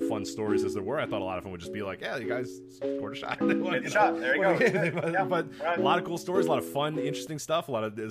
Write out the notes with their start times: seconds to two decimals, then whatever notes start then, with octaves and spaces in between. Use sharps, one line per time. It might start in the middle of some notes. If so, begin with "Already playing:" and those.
Already playing: C#4 E4 G#4 B4
0.46 A3 D#4 F#4
1.05 C#4 E4 G#4
1.64 G#3 C#4 F#4 A4 C#5
2.23 C#4 F#4 A4
2.82 C#4 G#4 C#5
3.41 G#3 C#4 E4 B4
3.99 A3 E4 B4
4.58 B3 F#4 C#5
5.17 A3 C#4 F#4 C#5
5.76 G#3 D#4 F#4 C#5
6.35 B3 E4 G#4 B4
6.94 C#4 F#4 B4